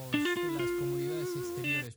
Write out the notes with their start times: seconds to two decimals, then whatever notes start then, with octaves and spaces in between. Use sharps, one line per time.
0.14 D4
0.25 F4
0.37 F4
0.49 E4
0.59 F4
1.64 D4